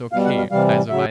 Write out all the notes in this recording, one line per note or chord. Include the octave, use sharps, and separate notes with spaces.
B2 G3 F5
F#5
F5
C3 E3 G3 F5
C#3 F#3 E5